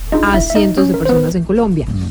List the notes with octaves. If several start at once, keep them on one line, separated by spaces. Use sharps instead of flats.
D4 D#4 F4 G#4 D#5
E4 E5
E5
D#4 D#5
C#4 C#5
A#4
C5
B3 B4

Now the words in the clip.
a cientos de personas en Colombia,